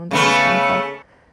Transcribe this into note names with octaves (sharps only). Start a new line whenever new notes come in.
C#3 A3 B3